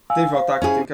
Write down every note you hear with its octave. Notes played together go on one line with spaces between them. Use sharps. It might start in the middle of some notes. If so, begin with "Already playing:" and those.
F5 G#5 E6
C5 F5
C#4 E4 G#4